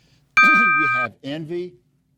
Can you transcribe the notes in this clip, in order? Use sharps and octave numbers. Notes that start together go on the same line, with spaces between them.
D#6 G6 D7